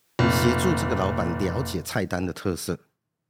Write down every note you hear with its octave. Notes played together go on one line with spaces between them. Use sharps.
F1 A#2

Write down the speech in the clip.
协助这个老板了解菜单的特色，